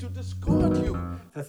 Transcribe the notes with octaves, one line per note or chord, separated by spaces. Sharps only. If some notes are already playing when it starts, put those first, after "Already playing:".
Already playing: F#2
G2 D#3 F#3 B3 D#4
G2
F#2
F#2
F2